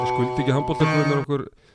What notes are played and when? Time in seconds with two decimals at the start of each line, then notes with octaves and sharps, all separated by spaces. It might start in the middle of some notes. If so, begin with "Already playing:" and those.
Already playing: B2
0.80 D#3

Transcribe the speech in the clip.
Er skuldi ekki handbóltaguðnur okkur